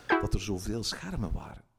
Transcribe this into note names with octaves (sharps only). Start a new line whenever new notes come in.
E4 F#4 G#4 G6